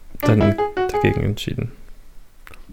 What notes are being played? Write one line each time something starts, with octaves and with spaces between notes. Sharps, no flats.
D4
E4
G#4
F#4
G#4